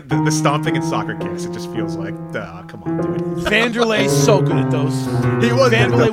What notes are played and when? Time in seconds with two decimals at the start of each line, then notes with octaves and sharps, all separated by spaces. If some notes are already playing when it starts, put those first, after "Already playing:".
0.11 D#3
0.66 E3
1.20 F3
1.75 E3
2.86 E3
2.98 F3
3.10 E3
3.96 C#3
4.08 D3
4.20 C#3
4.51 C3
5.06 B2
5.14 A#2
5.23 B2
5.61 B2
5.79 A#2
5.92 C3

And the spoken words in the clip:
the, the stomping and soccer kicks. It just feels like, uh, come on, dude. Vanderlei's so good at those. He was Vanderlei